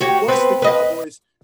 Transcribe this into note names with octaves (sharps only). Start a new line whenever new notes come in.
F#4 G4 C#5
B3 C4 B4
B4 D#5